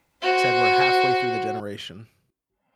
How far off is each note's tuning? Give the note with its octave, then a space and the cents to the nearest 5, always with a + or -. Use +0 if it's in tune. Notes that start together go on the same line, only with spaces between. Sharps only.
F#4 +0 C5 +0